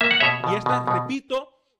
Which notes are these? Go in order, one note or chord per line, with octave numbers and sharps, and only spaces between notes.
A#3 E5
F#5
B2 C#5 E5
B2
B2
B2